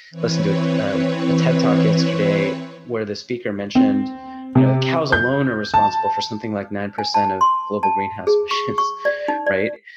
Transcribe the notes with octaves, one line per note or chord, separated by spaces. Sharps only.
E3 C4 B4 C#5
C4
C3
G6
A5
G#5
A5
C6
A5
G#4
C#6
C#6
D5
D#4
D5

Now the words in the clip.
listened to a, a, a TED talk yesterday where the speaker mentioned, you know, the cows alone are responsible for something like 9% of global greenhouse emissions, right?